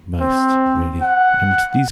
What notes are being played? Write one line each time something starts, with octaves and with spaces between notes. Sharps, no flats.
C4
F#5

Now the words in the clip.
most, really. And these